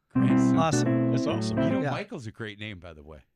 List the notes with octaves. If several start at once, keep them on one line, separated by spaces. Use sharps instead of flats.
B2 G3 C4
C4 E4
B2 A3 D4 F#4
C4 E4
A2 F#3 A3
C4 E4
C4